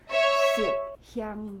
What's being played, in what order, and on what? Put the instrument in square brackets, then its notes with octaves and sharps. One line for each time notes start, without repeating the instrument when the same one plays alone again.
[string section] C#5 E5